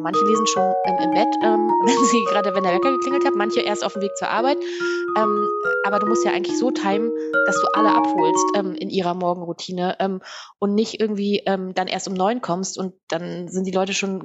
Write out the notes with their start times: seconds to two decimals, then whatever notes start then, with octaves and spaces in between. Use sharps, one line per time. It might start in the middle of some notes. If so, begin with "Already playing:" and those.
Already playing: D#4
0.13 A#4 D#6
0.35 C#6
0.56 C#5 F#5
0.84 G#5
0.99 D#4
1.12 G#5
1.41 F4 G#5
1.69 A#5
1.83 A#4
1.97 C#6
2.26 C#5 D#6
2.54 C#6
2.69 F4
2.82 D#6
3.11 F4
3.52 A#4
3.95 C#5
4.38 F4
4.80 F4 F6
5.08 D#6
5.15 C#6
5.22 G#4 D#6
5.37 D#6
5.64 B4 F6
5.93 D#6
6.07 F4
6.49 D#4
6.92 A#4
7.33 C#5 F6
7.55 D#6
7.76 D#4 C#6
7.88 A#5
7.98 G#5
8.18 F#4 A#5
8.35 C#6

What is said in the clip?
Manche lesen schon ähm, im Bett, ähm, wenn sie gerade, wenn der Wecker geklingelt hat, manche erst auf dem Weg zur Arbeit. Ähm, aber du musst ja eigentlich so timen, dass du alle abholst ähm, in ihrer Morgenroutine ähm, und nicht irgendwie ähm, dann erst um neun kommst und dann sind die Leute schon